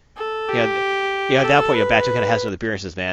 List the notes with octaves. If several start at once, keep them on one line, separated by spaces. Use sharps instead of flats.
A4
G4
A4
B4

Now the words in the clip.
You know, th- you know at that point, you know, Batou kind of has no appearances, man.